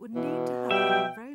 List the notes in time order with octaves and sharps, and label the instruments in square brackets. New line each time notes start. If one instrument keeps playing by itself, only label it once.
[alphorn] B2 [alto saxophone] E3
[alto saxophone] G3 [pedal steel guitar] E5 [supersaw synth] G5